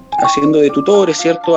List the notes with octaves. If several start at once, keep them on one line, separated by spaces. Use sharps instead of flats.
G#5
G5
C#6